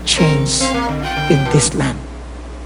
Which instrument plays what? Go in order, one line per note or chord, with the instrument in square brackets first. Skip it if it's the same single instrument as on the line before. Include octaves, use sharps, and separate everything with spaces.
[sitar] C4 [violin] A#4
[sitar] C4 [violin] F5
[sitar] A#3
D3
[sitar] F4 [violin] G5
[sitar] D3
C3
A#2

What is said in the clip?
change in this land.